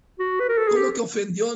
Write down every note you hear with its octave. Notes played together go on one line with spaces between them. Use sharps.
F#4
B4
A#4
A4
G#4
G4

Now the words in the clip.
¿Cómo que ofendió?